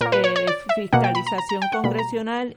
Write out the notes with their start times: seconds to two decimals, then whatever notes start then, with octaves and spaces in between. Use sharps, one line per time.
0.01 A#2 A#3 A#4
0.12 B4
0.24 C#5
0.36 C#5
0.47 D5
0.69 E5
0.93 B2 A#3 F#5
1.04 G5
1.15 B5
1.27 A#5
1.38 A#5
1.49 A#5
1.62 G5
1.72 F#5
1.84 B2 G3 A#3 B5
1.99 A#5